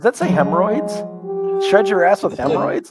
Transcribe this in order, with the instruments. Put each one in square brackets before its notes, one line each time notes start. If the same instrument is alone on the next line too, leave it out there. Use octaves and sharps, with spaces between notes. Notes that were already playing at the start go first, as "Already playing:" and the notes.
[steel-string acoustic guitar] F3 F#3 A#5 [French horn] G#3
[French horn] G4
[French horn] C#3 [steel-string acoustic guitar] A3 D4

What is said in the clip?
that say hemorrhoids? Shred your ass with hemorrhoids?